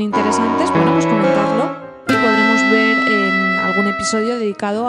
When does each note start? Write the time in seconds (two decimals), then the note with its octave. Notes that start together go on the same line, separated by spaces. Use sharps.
0.13 F#2 D#4 A#4 B5
0.75 E3 D4 C#5 E5
1.23 C#4 C5
2.09 C4 A4 E5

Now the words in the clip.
interesantes, bueno, pues comentarlo y podremos ver en algún episodio dedicado